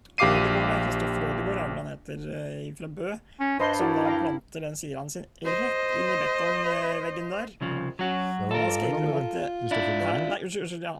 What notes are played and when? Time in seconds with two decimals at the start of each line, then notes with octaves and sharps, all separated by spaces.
0.18 A#1 G4 F5 D6 C7 D#7
3.40 C#4
3.60 G2 B4 C5 D#5 C6
3.79 E4 F#4 A#4 D5
4.05 F5 G5 A#5
5.45 C5 D#5
7.61 C2 C#3 F3
7.99 F#3 C#4 F#4
8.51 F4 A4 A#4
9.71 D4 E4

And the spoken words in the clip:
Ødegård der, Kristoffer Ødegård er vel han heter, eh, fra Bø, som da planter den sieraen sin rett inn i betongveggen der. Ja, det var Mærland, det? Kristoffer Mærland? Nei, unnskyld, ja.